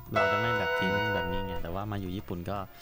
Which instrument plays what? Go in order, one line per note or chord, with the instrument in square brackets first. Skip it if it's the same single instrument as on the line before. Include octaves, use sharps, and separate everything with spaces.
[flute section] B4 A#5 [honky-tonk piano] E5 E6 E7 [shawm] F#5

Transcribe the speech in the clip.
เราจะไม่แบบทิ้งแบบนี้ไงแต่ว่ามาอยู่ญี่ปุ่นก็